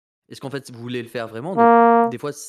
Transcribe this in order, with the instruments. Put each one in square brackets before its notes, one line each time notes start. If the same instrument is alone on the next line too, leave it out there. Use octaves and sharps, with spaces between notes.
[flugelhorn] A#3